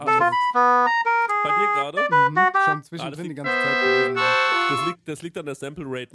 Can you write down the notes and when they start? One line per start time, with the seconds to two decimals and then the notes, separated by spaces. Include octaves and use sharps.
0.07 A4
0.20 F4
0.32 B5
0.54 B3
0.86 A#5
1.06 A#4
1.29 G#4
1.48 G#4
1.97 D5
2.12 B4
2.36 F#4
2.54 G4
3.45 B3 C5 E5
3.80 G4
4.17 C5 F#5 A5 C#6 E6
4.53 F4